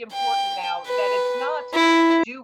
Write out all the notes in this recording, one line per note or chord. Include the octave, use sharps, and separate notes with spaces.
G5
B4
E4